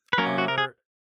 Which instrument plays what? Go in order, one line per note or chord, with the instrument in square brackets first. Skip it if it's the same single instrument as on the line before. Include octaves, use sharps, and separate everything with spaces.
[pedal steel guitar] B4
F#3 A#3 C#4 A#4
F#4
A#4
G#4